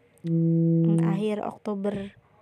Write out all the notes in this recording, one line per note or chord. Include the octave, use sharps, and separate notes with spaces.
E3